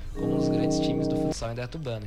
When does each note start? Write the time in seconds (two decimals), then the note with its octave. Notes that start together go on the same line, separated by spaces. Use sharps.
0.14 D#3 F#3 C#4 G#4
0.94 D#3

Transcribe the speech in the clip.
como um dos grandes times do futsal em Datubana.